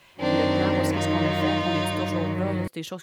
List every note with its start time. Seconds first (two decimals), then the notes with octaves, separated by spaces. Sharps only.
0.20 F#2 D#3 F#3 C4 D4
0.94 D#4 F4
1.68 G2 D#3 F#3